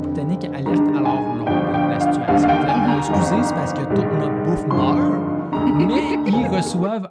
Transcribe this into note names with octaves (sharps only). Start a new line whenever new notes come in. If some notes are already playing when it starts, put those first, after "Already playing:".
Already playing: F1 F2 D3
G#2 D#3 G3 D4 A#5
G#5
G1 G2 D3 F3 G5
G5
F5
D#2 D3 G3 F5
F5
G5
G#5
A#5
G1 F2 D#3
A#1 G#2 D#3 G3
G#1 G2 D3 F3 G#3 C6
D2 D3 G#3 D4 A#5
A#5
F1 D#2 D#3 A#3 G#5